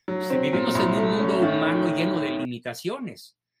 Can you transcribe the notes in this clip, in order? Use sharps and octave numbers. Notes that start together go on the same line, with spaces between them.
F#3
C4
A#2
C2
A3
C#4
D#3